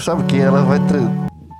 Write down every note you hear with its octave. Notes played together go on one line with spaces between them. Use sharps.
D3 F#3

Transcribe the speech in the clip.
Sabe que ela vai tre